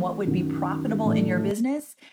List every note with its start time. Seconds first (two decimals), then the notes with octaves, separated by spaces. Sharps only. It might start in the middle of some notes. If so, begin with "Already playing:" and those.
Already playing: E3 A3 C4 F4
0.26 F#2 D#3 F#3
1.04 A2 E3 A3 D4